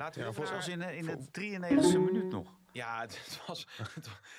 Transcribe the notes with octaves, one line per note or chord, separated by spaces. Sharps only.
C#4
D#4
F3
F#3